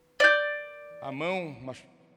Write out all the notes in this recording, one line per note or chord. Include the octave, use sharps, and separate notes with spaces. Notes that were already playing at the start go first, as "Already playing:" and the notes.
D5 G6